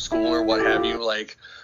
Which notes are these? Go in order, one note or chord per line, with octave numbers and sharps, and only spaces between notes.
E4
A4
G4
F4
G4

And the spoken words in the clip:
school or what have you, like